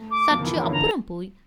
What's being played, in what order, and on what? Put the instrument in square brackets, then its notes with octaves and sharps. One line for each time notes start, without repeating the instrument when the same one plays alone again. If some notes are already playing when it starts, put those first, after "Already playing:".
Already playing: [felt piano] A3
[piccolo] D6
[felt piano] F3
D#3
E3
C#3
[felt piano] D3 [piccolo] A#5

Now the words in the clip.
சற்று அப்புறம் போய்